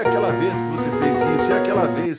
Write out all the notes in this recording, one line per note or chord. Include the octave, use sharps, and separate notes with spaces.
A#2 F#4 A#4
A#2
A#2
B3
G#4
B3 F#4
F#4
A#4
B3 G#4
F#4 A#4
B3 A#4 C#5
A#2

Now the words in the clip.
aquela vez que você fez isso, e aquela vez